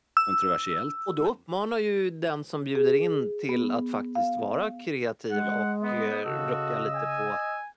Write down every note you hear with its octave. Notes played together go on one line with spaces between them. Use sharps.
E6
G#4
B3
F5
G#3 F#5
B3 D#5
C#3 F#4 A4 E6
G#5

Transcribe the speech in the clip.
kontroversiellt. Och då uppmanar ju den som bjuder in till att faktiskt vara kreativ och eh, rucka lite på